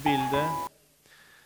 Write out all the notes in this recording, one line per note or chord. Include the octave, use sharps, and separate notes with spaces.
G#5
B5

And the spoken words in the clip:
bildet.